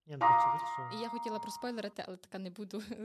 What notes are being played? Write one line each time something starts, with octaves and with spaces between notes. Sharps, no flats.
F5 A#5 C6 D6 D#6